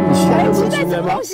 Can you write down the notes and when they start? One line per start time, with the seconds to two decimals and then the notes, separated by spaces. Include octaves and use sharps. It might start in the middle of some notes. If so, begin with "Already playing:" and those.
Already playing: F#2 E4
0.09 F#3 D4
0.18 E4
0.26 D3
0.42 D3 E4